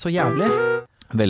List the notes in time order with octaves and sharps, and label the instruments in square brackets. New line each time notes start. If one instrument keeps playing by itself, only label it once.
[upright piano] E3 E4 [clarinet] G4
[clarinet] G#4
[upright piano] B2 B3
[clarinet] A#4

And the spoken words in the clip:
så jævlig, og